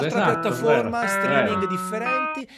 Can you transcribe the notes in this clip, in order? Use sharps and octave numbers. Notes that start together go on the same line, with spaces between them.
E3
G3
F#3
D#4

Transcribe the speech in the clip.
Un'altra esatto, piattaforma, vero, streaming vero. differenti.